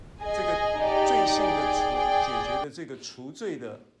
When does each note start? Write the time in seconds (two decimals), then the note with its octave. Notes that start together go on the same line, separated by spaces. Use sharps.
0.21 G#4 D#5 G#5
0.80 D#4 G4 D5 G5
1.37 G#4 D5 G5
1.95 G#4 D5 G5